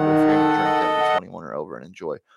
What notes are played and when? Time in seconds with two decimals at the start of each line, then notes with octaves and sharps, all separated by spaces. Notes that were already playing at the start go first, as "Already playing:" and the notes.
Already playing: D#3 F#5
0.28 A4
0.64 D#5
1.00 F#5